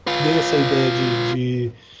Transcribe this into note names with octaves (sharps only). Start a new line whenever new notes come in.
F4 B4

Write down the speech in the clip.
dei essa ideia de, de,